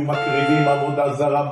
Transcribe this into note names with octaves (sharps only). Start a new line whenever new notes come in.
A4 F5